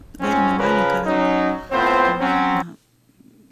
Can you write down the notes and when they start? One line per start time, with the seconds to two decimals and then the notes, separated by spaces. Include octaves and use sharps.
0.21 F2 G#2 C4 C#4
0.59 C#3 F3 C#4 F4 A#4 B4
1.06 F#3 C#4 D#4
1.71 A2 B3 C4 F4 C5
2.20 F#3 C4 C#4